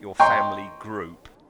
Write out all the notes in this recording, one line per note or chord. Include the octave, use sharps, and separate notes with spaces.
D#5 G5 A#5 C6 C#6